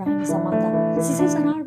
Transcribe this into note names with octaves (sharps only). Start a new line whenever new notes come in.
D4
E3
A3
E3
E3
D4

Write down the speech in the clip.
aynı zamanda. Size zarar